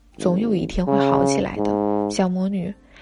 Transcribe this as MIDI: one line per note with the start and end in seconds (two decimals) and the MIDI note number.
0.18 0.70 32
0.87 1.40 49
1.56 2.11 44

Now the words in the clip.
总有一天会好起来的。小魔女，